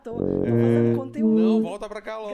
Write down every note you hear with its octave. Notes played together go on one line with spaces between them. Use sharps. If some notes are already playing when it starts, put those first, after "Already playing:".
F#1
A#2
A3